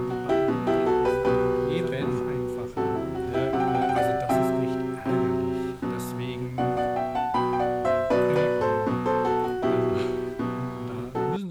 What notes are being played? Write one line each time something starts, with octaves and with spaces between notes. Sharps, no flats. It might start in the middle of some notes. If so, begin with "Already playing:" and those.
Already playing: B2 F#3
F#4
E4 G4
B2 F#3
E4 G4
F#4 A4
G4 B4
B2 F#3 G4 B4
B2 F#3
C3 F#3 F#4 A4
E4
F#4
E4 G4
C3 F#3 F#5
G5
F#5
G5
F#5
G5
D5 F#5
C3 F#3 E5 G5
C3 F#3
B2 F#3
B2 F#3 D5 F#5
D5 F#5
E5 G5
F#5 A5
B2 F#3 G5 B5
G5
D5 F#5
C5 E5
B2 F#3 B4 D5
B4 D5
A4 C5
B2 F#3
A4 C5
F#4 A4
F#4
B2 F#3 E4 G4
B2 F#3
B2 F#3 F#4 A4